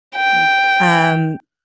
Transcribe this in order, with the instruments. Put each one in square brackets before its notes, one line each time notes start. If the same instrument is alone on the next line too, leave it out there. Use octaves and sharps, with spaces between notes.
[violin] G5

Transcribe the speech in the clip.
mm. um,